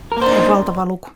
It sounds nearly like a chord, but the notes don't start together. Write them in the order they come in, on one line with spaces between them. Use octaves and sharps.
A#4 A#3 C5 D4 D#4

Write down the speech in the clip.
Se on valtava luku.